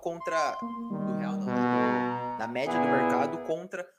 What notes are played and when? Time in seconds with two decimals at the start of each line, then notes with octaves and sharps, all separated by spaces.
0.20 C6
0.62 A#3
0.91 D#3 G3
1.47 B2
1.82 A#5
2.65 A#2 B3 E4 G#4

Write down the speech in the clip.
contra. Do real não, né? Do, da média do mercado contra